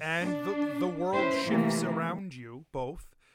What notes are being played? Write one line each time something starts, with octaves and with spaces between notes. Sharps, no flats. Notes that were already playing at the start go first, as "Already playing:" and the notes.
D4
C#4 E4 B4 C5
C3 E3 F3 A3 A#3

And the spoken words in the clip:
and the the world shifts around you both,